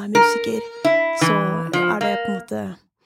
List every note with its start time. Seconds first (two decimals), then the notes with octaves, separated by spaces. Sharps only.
0.15 A#4
0.84 E4
1.21 E3
1.73 F3
2.01 A#3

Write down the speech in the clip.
og er musiker, så er det på en måte